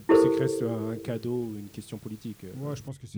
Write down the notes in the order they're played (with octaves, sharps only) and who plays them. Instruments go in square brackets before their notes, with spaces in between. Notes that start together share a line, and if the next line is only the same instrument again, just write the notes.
[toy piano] E4 G4 A4 A#4 C5